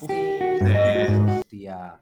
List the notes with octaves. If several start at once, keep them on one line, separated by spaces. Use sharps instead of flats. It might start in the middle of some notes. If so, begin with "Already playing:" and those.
G4
F#4
G2
D#5
F#4
G#2
F#4